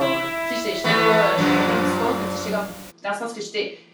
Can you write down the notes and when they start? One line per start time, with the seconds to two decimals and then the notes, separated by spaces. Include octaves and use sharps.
0.01 E4
0.84 E3 A3 B3
1.38 F#2 A#2 F3